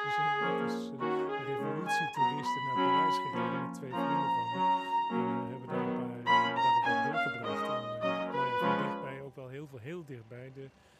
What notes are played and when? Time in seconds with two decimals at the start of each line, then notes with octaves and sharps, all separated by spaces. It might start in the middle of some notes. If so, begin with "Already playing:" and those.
Already playing: G#4
0.41 F3 A#3 C#4
0.99 D#3 A#3 C#4 F#4
1.29 G#4
1.58 D#3 G#3 C#4
1.87 G#5
2.17 F#3 B3 A#5
2.46 B5
2.75 F#3 C#4
3.34 F3 A#3 C#4
3.92 F3 A#3 C#4 A#5
4.51 F#3 C#4
5.09 F#3 A#3 C#4
5.68 D#3 F#3 B3
6.26 F3 A#3 C#4 B5
6.55 A#5
6.84 D#3 A#3 C#4 G#5
7.13 F5
7.43 D#3 G#3 C#4 D#5
8.01 F#3 A#3 C#4 D#5
8.31 B4
8.61 F3 G#3 C#4